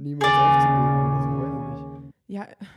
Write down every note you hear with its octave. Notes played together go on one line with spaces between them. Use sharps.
D#2 C#3 C#4 G#4 D5